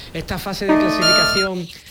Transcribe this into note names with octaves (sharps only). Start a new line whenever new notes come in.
A3 D#4 D5 D#5
F6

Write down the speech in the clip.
Esta fase de clasificación